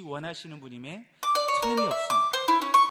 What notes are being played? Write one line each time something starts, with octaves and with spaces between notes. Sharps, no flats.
D6
D5
C#5
A#4
D5
E5
D6
C5
E4
C#4
C#6